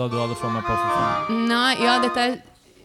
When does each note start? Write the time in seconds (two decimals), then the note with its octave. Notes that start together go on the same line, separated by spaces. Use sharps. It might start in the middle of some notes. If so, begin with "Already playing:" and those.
Already playing: A3
0.11 D6
0.18 C6
0.25 F4
0.41 D6
0.56 F4
0.65 D#6
0.87 D#4 D6
1.18 D#4
1.49 D#4
1.80 F4 D#6
2.03 D#6
2.12 A#3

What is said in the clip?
da du hadde Få meg på, for faen. nei, ja, dette er